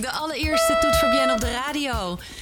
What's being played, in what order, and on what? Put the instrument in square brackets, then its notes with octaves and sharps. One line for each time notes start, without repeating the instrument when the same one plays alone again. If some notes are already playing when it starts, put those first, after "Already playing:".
[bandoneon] E5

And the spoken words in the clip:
De allereerste Toet Fabienne op de radio.